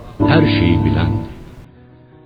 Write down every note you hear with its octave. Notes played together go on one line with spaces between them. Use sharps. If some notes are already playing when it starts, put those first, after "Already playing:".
G#2 F3 A#3 D4 E4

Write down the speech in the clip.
hər şeyi biləndir.